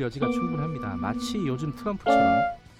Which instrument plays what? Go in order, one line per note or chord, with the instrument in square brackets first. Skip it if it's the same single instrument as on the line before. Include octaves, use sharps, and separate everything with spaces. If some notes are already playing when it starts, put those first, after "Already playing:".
[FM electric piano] A#3 B3 D6
[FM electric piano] A3 C#4 D5 [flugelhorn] F5